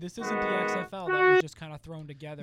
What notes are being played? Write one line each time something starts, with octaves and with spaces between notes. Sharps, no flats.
D#3 G#3 B3 F#4
F#4